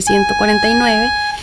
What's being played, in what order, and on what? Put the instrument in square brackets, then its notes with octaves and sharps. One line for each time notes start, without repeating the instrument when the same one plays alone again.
[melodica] G#5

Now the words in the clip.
149.